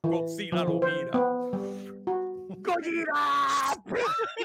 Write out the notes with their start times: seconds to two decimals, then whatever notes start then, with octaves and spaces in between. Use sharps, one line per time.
0.04 E3
0.52 F3
0.67 E3
0.82 C5
1.14 B3
1.53 G3
2.07 F#4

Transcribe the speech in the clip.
Godzilla lo mira. ¡Godzilla!